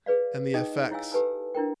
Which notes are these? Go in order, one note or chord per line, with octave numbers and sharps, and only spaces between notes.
G#4 B4 D5 F5
D#4 G#4 D#5 G5 D#6
E4 C#5 F5 G#5 E6
G4 A4 B4 G#5 A5 E6
D4 E4 A#4 G5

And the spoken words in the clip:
and the effects